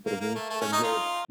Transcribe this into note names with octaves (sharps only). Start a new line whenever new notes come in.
A#3
A#3
A3
A3
C#4
D#4
F4